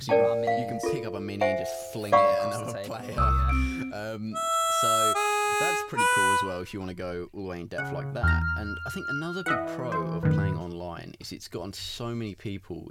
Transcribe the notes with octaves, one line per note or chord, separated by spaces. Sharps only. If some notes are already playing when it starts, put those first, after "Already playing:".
A#4 D5 G5 A5
F5
F4 A4
C5 E5 F#5 G#5
D5 F5 F#5 B5 C#6 E6
C2 C#6 D#6 E6
C4 D7
E5
G#4
B4
C#3 F#5
E2 A#5 F6
E3 D#5 E5 F#5
C5
F#2 A2 D#3 B4